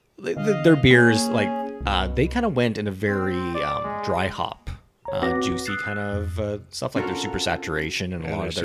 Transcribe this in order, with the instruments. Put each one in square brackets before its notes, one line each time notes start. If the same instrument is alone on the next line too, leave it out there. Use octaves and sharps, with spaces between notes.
[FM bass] D3 [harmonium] D#5 F5
[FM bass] A#3 [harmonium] C#4 G#4
[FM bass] C2 [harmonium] B2
[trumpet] C4
D5
G#3
[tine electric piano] C#5 A#5
C4 F#4 B4 F#5 D6 A#6
D#6 E6 F#6 A6 C7
F2
[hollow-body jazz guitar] C4 C#4 F4 F#4 A4 A#4